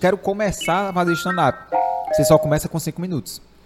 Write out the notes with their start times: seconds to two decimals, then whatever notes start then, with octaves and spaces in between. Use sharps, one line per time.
0.61 C#7 E7 F#7
1.07 F6
1.28 E6 G6 A#6
1.72 C5 F5 F#5 G#5 A#5
2.07 D#5 G5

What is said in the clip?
quero começar a fazer stand-up. Você só começa com cinco minutos.